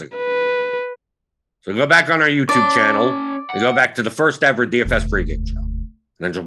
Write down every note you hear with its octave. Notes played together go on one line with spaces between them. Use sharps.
B4
C#4 D5 A5
F#5
E1 D2